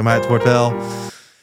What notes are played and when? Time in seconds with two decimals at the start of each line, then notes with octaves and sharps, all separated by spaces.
0.10 A#2 G3 C5
0.40 A#4
0.70 A#2 G3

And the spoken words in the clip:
Maar het wordt wel...